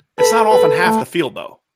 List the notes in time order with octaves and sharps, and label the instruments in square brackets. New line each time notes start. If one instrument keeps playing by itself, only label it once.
[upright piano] A4 [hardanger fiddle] B4
[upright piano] A4 [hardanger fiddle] B4
[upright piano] A3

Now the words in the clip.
it's not often half the field though.